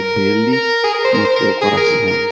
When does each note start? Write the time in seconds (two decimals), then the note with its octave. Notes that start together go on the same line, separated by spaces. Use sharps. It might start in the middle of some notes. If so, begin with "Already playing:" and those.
Already playing: A#4
0.53 A#4
0.84 G#4
0.94 A#4
1.05 C5
1.14 A#4
1.25 C5
1.36 A#4
1.62 G#4
1.77 A#4
2.08 A#4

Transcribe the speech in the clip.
dele no teu coração.